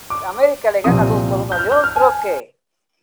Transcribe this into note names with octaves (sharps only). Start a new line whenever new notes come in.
D6
C2 A#2 F3 C4 D#6
G6
F6
G6
F6
G#5